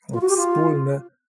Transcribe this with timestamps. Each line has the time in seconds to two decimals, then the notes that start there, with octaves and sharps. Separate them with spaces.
0.13 F4
0.21 F#4
0.29 G4
0.37 F4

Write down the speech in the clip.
wspólne